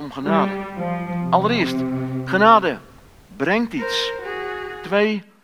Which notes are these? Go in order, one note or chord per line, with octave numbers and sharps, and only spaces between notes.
G3
F3
C3
A#4 C5
F#4 G#4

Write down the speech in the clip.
om genade. Allereerst, genade brengt iets. Twee,